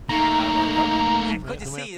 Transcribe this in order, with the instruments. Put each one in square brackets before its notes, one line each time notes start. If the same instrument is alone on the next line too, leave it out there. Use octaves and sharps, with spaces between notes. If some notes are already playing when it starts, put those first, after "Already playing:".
[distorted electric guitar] A3 A#3 [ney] D#4 [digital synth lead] A#5